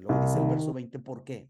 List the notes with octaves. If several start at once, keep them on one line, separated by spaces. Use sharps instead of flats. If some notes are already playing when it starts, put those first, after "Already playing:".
C2
D#3